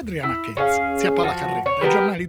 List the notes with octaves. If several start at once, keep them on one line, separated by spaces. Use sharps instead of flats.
E4
C#4 G#4 F5
F3 F#4
C#5
G3 B3 G4 A#4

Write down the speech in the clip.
Adriana Chezzi, sia Paola Carretta, i giornali